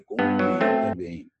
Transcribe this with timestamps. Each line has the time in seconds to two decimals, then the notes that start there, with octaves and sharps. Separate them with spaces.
0.19 G2 B3
0.39 F#3
0.61 A3 C4